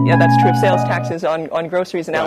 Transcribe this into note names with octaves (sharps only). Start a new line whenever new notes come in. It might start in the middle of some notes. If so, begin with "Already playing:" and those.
Already playing: B2 A3 C#4 B5
G#5
F#5
D#5